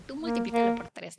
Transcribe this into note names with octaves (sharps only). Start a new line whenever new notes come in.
A#3
A#3